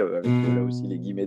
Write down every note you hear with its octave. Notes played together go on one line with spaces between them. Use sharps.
B2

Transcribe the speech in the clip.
avec là aussi les guillemets